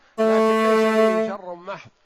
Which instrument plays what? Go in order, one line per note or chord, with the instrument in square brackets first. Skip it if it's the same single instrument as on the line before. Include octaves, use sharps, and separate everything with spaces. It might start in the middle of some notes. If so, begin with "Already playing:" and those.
[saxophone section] A3